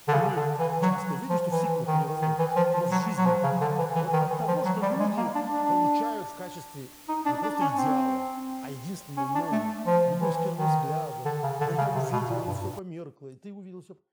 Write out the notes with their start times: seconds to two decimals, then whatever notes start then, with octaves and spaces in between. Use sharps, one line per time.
0.08 D3
0.13 C#3
0.36 D3
0.59 E3
0.82 F#3
1.29 F3
1.52 E3
1.87 D#3
2.22 D#3
2.39 E3
2.56 F3
2.74 F3
2.91 F#3
3.17 F#3
3.26 F3
3.43 C#3
3.61 D3
3.78 E3
3.96 E3
4.13 D#3
4.30 E3
4.48 F3
4.65 F#3
4.82 G3
5.00 G#3
5.17 A#3
5.35 D4
5.52 D4
7.09 D#4
7.25 D4
7.43 D4
7.61 C#4
7.78 C4
9.17 C#4
9.35 D4
9.52 A3
9.87 F3
10.21 E3
10.57 D#3
11.25 D3
11.43 C#3
11.60 D3
11.78 C#3
11.95 C3
12.12 B2
12.30 A#2
12.47 G2